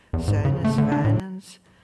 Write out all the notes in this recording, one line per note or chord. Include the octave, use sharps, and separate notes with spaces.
E2
G#2
C#3
A3
D3
D4
A2